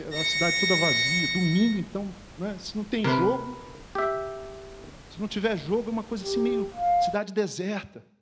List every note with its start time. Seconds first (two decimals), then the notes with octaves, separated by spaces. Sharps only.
0.12 A#6 C#7
3.04 C3 A#4 B4
3.95 G4 E5
6.22 G4
6.74 F5